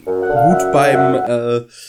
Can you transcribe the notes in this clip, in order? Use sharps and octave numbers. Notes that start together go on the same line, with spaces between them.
F#2
F#5
D3
F5
F#2 E5 F#5
D3
F#2 E5 F#5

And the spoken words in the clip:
gut beim, äh,